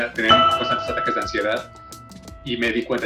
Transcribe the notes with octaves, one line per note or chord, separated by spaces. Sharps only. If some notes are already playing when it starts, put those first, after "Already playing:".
E5 E6 F#7